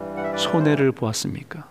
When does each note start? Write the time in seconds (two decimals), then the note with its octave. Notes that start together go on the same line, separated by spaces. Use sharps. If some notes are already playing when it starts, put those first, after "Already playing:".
Already playing: G2 E3 G3
0.17 F#5
0.24 E5
0.32 B4 D5
0.60 C5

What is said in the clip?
손해를 보았습니까?